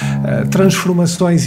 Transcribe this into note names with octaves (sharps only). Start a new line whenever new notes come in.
C#2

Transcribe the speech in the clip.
uh, transformações